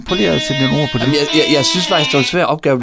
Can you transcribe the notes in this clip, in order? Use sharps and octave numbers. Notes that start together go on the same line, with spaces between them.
D#4
D#4
E4
D#4
D4
C4
B3